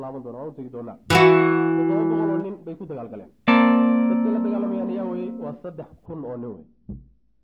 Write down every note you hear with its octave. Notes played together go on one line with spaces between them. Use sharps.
E3 E4 F#4
A#3 C4 D5 A5